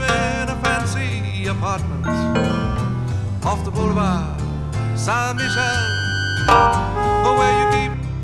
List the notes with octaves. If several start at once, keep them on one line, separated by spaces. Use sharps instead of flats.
A#3
A#3
A#3 E4 F6
E3 G#3 A#4 C5 G6 F#7
D6
F#2
F#6 G6
G3 A#3
G#4